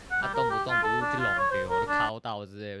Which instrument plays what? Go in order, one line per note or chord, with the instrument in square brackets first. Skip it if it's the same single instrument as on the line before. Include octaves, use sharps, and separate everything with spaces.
[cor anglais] F#5
G3
A#4
G4
F4
A4
D4
F4
C#5
C5
A#4
D4